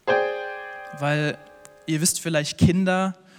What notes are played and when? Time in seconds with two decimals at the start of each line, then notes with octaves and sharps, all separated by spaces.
0.07 G#4 C5 D5 G5